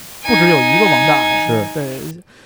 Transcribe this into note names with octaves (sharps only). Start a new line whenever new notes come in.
D#4 G#5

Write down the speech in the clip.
不只有一个王炸，是。对，